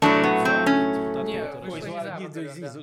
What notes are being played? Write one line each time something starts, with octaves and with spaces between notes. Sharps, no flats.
A2 F#3 A3 D4
B3
C4
C#4